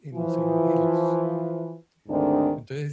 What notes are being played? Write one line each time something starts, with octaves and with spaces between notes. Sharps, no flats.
E3 F3
D2 G#2 D#3 C4 D4